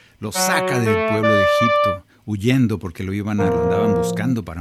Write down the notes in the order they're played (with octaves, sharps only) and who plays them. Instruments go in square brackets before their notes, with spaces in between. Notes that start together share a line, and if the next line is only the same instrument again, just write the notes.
[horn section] F#3
A3
D5
[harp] A2 F3 [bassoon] A#3